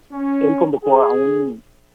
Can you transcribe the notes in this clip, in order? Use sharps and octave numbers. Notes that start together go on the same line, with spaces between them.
C#4
G#4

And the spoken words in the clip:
él convocó a un